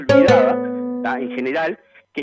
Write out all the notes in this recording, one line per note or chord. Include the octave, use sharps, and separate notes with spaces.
C#4
B3